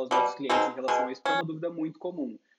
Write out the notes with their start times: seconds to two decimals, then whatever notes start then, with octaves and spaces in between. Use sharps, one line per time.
0.11 B2 G3
0.49 B2 G#3 C4 D#4
0.88 B2 G#3
1.25 C#4